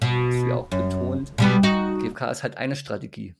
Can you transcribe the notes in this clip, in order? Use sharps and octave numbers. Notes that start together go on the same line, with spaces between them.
B2
F#2
B2 G3 B3
D#4 F#4